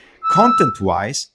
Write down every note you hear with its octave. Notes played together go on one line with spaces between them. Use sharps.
E6